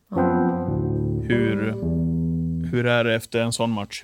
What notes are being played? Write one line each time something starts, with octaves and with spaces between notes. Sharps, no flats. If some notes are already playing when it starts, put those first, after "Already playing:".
F#2 F3 B3 C4 B4 C5
D2 A2
G3
E2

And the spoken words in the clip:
Ja. Hur hur är det efter en sån match?